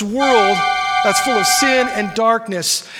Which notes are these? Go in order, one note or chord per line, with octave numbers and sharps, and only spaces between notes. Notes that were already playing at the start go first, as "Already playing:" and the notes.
F#5 G5 D6 G6 C7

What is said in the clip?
world that's full of sin and darkness